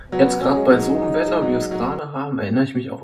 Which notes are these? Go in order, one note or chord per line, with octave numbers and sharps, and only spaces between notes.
F#3 B3
F#3
F#3 C#4
G#3
F#3 D#4
G#3
F#3
F#3